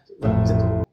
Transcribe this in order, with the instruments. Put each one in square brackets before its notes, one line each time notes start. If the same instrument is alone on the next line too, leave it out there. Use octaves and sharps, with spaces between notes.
[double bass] A1 F2 [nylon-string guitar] A2 A3